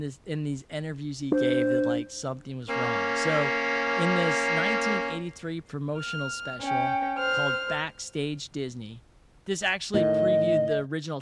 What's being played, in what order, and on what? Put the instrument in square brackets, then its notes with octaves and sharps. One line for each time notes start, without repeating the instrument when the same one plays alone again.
[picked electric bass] D4 [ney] C5
[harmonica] A#3 C#4
[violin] F6
C#4 G5
C5 F6
[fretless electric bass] A2 D#3 [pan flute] D#5